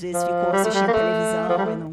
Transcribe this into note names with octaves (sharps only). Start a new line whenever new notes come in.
F3
G3
A3
G3
A#3
A3
F3
G3
A3